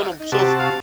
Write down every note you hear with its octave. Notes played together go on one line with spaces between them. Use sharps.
D#4
C3 F#4 G4 A5
F5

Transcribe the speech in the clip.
Eu não sofro,